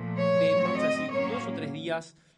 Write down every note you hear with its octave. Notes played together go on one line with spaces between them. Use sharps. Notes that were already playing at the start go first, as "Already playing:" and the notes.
Already playing: A#2 F3 A3
C#5
A2 F#3 A3 C4
D#5
A2 F#3 A#3 C#4 C#5